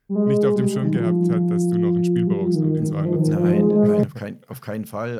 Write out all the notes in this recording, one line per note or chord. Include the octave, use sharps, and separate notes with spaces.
G3
G#3
G3
D#3
F3
G3
F3
D#3
D#3
F3
D#3
F3
G#3
G#3